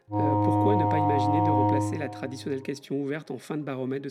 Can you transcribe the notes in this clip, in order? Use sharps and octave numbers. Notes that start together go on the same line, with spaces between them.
G#2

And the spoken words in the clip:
pourquoi ne pas imaginer de remplacer la traditionnelle question ouverte en fin de baromètre de